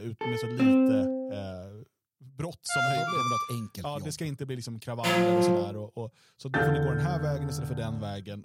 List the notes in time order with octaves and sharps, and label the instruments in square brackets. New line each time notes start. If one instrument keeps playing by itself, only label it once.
[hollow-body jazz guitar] A4
C4
[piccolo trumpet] F5
D6
[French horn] F3 [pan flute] F#3
[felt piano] E2 D3 A4 F5 G6 A6